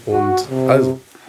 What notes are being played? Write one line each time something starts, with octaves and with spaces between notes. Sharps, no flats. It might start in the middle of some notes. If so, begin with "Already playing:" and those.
F#4
C3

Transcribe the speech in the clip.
Und also,